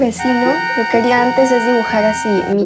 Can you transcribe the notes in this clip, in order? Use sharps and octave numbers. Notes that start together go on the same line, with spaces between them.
F#5 G5 A#5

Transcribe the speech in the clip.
vecino, lo que haría antes es dibujar así mi